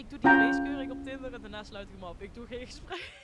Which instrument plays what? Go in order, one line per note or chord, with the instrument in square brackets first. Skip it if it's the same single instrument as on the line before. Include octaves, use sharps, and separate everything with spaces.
[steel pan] C#4 F4 G5 A#5